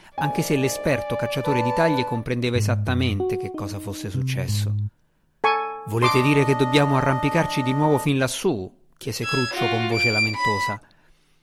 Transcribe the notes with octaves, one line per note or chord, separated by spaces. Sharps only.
C2 G#2 D5 G#5
B4 A5
G#2
F#2
F#4
D#4
C3
G#2
A4 G#5 C#6
D4 D#5 C6 D6
E6 G#6
F4 F#4
D7
B5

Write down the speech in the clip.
anche se l'esperto cacciatore di taglie comprendeva esattamente che cosa fosse successo. Volete dire che dobbiamo arrampicarci di nuovo fin lassù? chiese Cruccio con voce lamentosa.